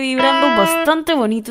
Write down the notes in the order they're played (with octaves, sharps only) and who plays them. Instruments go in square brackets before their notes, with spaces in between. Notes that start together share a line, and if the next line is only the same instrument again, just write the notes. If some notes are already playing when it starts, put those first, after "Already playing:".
[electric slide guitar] E4